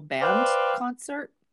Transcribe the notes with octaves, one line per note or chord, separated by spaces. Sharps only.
B4 C5 D5 F5 G5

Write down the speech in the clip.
band concert